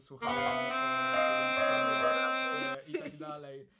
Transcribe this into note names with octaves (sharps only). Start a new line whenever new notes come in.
A#3
B3 F#5
F5
E5 F#5
C4
D#5 F5
C#5 D#5
C#5 D#5